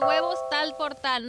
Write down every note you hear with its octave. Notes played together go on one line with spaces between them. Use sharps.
C5 D5 E5 G5 C#6 E6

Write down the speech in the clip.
huevos tal por tal.